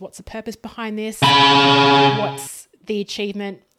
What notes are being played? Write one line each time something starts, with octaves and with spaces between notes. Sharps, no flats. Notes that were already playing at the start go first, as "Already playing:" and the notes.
C#3 B5